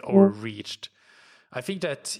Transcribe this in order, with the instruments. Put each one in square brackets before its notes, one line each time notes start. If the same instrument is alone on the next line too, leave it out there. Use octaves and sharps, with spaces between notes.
[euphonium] G3